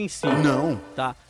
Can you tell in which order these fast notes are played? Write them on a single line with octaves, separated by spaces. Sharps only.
B4 D5 D4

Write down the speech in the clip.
em si. Não. tá?